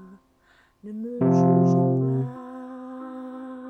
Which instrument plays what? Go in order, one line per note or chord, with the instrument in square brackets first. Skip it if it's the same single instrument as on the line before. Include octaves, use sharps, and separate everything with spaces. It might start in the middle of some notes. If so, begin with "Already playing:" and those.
[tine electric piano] C3 [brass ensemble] F3